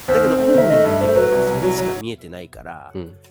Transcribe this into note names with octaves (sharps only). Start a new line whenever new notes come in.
D#2 C5
C4
A3
D#3 E5
A3 D#5
G2 E5
A3 C5
F#3 B4
C2
C2
F#3
F#3